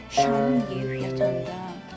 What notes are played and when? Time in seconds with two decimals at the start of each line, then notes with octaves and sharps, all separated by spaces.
0.17 C#3 F5
0.69 C3
1.21 D#5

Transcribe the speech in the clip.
şamın yeyib yatanda,